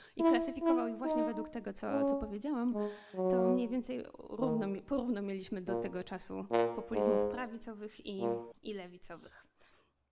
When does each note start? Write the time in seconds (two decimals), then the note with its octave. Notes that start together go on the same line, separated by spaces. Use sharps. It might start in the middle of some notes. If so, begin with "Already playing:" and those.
0.20 E4
0.62 E4
1.05 D#4
1.88 C#4
2.73 G#3
3.15 F#3
4.40 D#3
5.67 A#2
6.51 A#2
6.93 G#2
8.20 A#2